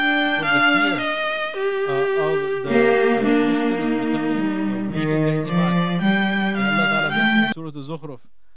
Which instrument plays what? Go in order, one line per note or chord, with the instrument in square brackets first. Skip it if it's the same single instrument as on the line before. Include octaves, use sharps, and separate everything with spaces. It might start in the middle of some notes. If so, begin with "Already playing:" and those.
Already playing: [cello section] D4 [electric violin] G5
[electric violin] F5
D#5
G4
[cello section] A#3 [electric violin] G4
[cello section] A#3 [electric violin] D4
[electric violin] D#4
[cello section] G3
D#3
[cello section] F3 [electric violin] D5
[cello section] G3 [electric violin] G5
[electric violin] F5
[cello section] A3 [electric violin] G5